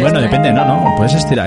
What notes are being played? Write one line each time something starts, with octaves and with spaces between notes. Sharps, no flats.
G#3 D#5
G#3
F5
D3
G5
D3
G#3 A#5
D2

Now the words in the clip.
Bueno, ¿eh? depende, no, no, puedes estirar.